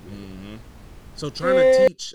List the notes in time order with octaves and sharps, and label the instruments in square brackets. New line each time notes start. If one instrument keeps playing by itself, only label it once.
[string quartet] C4